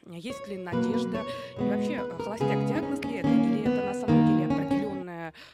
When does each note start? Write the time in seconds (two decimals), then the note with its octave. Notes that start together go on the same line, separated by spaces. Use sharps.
0.30 C#5
0.72 B2 F#3 A#3 B4
0.94 B4
1.15 C#5
1.56 B2 G#3 B3
1.98 B4
2.20 A#4
2.40 C#3 G#3 B3 G#4
2.75 D#4
2.83 C#4
3.04 C#4
3.24 D#3 A#3 C#4
3.66 B3
4.08 D#3 A#3
4.50 C#4
4.71 C#4